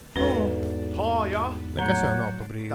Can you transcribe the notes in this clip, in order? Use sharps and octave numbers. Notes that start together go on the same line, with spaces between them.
E2 G#2 C#4 F#4 A4 B4
A2 F#3 F#4 C#5 F#5 A#5 G6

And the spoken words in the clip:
Nu, Tā, jā. Nekas jau nav pa brīvu.